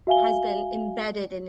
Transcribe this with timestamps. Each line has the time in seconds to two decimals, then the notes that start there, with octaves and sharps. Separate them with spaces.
0.07 F#4 E5 F5 G#5 G7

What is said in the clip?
has been embedded in